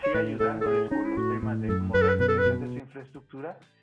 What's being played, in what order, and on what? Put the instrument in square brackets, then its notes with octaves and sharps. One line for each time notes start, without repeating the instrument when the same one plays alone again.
[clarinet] C#5
[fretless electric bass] A2 [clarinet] B4
[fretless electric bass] A2 [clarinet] A4
[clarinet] A4
[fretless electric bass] A2 [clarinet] G#4
[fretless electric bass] C#4 [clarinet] D#4
[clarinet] E4
[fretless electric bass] A2 [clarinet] F#4
[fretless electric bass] A2
[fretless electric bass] F#2 [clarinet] A4
[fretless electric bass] F#2 [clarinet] B4
[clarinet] A4
B4
[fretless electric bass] B2 [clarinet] B4
[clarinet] A4
B4
[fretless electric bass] B2